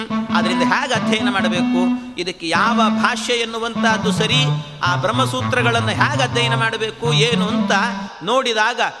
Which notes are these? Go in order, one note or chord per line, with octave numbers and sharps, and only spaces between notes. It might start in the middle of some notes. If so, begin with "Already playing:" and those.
A3
A3
A3
B3
G3
A3
B3
A3
B3
G3
A3
A3
G3
F#3
E3
D3
C3
B2
A2
B2
A2
B2
C3
C3
D3
F#3
A3
G3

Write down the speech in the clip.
ಅದರಿಂದ ಹೇಗೆ ಅಧ್ಯಯನ ಮಾಡಬೇಕು? ಇದಕ್ಕೆ ಯಾವ ಭಾಷ್ಯ ಎನ್ನುವಂಥದ್ದು ಸರಿ? ಆ ಬ್ರಹ್ಮಸೂತ್ರಗಳನ್ನು ಹೇಗೆ ಅಧ್ಯಯನ ಮಾಡಬೇಕು? ಏನು ಅಂತ ನೋಡಿದಾಗ